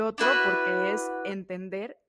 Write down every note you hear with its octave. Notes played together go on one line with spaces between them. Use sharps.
D4 E4 F#4 B4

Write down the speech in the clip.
otro porque es entender